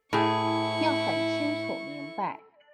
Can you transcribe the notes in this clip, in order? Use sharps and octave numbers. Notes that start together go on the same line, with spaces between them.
A2 E4 G#4 C#6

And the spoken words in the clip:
要很清楚明白，